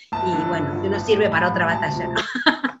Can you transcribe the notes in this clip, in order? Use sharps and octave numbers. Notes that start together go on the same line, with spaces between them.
G1 A5
G2 D3 F3
G1
G2 D3 F3
A1
A2 G3
A1 B5
A2 G3
E1 A5
D2 C3 F3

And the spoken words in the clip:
y bueno, uno sirve para otra batalla, ¿no?